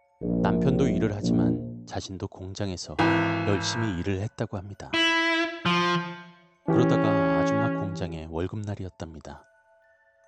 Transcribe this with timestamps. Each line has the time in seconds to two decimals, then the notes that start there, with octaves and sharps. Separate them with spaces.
0.22 A#1
1.22 A#1
2.99 G#1 E3
4.94 E4
5.66 F3
6.68 E3 C#4 G4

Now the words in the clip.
남편도 일을 하지만 자신도 공장에서 열심히 일을 했다고 합니다. 그러다가 아줌마 공장의 월급날이었답니다.